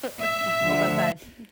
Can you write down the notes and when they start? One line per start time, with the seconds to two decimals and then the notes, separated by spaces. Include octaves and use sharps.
0.21 E5
0.61 D2 D3 F3